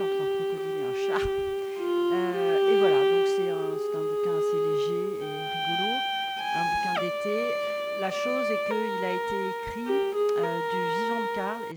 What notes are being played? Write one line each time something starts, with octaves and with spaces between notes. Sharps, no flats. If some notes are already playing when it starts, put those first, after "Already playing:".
Already playing: G4
G4
F4
G4
G#4
G5
G#5
D5
D5
A#4
G4
G#4
A#4